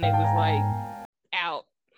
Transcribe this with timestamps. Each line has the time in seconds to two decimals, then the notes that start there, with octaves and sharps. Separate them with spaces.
0.03 G#2 F5 G5
0.13 G5 A5
0.24 G#5 A#5
0.36 G5 A5
0.47 G#5 A#5